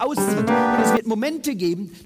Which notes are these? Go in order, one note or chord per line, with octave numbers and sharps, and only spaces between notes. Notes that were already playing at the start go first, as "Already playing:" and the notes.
G3
G#3
A3
A#3 B3 D4 G4 B4
A3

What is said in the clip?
aussieht. Und es wird Momente geben